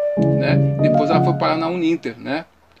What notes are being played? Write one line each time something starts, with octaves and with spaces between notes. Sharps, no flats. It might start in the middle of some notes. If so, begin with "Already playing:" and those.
Already playing: D5
C#3 E3 G#3
C#3 E3 G3
D3 F#3 A#3 D#5
F5
C#3 F3 G#3 F#5